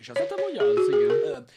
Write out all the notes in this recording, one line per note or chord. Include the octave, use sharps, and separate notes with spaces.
C#5
C#5
G#4
F#4
G#4
A#4